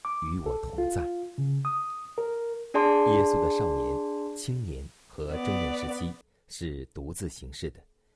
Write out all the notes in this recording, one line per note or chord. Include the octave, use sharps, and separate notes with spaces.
D6
A4
F4
C#3
D#6
A#4
D4 G#4 D5 A5 C6
B3 D5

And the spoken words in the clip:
与我同在。”耶稣的少年、青年和中年时期是独自行事的，